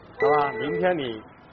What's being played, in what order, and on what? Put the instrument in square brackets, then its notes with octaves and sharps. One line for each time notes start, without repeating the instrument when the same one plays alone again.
[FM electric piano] A4 B6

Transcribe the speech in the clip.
好吧？明天你。